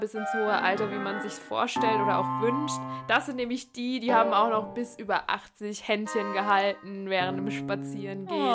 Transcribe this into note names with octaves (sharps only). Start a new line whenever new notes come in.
D#5 F5 G5
F2 A#3 C#4 F4
G2 B2 E3 G#4
C4
D#3 C#4 D4 F#4 B4
C3 A5 C6
G3 D4 G4 A#4 G#5
D#4 C5 D#5 A#5
C#3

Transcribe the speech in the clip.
bis ins hohe Alter, wie man sich vorstellt oder auch wünscht. Das sind nämlich die, die haben auch noch bis über 80 Händchen gehalten während dem Spazierengehen.